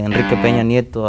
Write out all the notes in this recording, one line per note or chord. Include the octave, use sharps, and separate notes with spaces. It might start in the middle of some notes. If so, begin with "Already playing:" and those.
G2